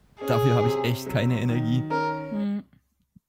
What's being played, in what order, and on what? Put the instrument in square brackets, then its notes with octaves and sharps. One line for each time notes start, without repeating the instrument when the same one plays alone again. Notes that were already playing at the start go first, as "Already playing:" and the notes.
[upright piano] C#4 [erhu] G#4
[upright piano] C3
F#3
D#3
[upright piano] C#4 [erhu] A#4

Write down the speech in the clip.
dafür habe ich echt keine Energie. Mhm.